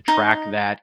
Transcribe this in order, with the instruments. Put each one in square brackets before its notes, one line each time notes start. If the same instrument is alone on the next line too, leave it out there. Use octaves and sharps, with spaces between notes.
[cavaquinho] D#4